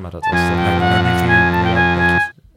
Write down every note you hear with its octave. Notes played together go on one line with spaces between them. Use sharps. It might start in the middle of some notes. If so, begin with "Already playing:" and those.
A5
F2 G#5
G5
F#5
F#5
G#5
A5
G5
G#5
G#5